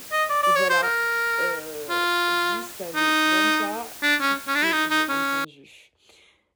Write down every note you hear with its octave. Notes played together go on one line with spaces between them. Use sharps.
D#5
D5
D5
C#5
C5
A#4
F4
D#4
D4
C#4
C#4
D4
E4
D#4
D#4
C#4